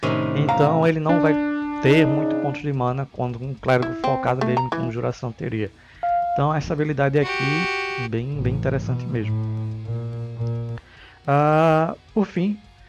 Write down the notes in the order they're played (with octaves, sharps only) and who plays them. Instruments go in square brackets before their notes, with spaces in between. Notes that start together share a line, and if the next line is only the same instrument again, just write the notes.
[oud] A2 D#4 [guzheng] C3 D#3 C#4
[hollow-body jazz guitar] F5 [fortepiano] A#5
[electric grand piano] D4
[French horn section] C#3 D#4
[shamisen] E4
C4
A3
A#5
E3
[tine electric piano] F5
[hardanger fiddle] F#4 G4
[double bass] A1
B2
A2
A#2
A#2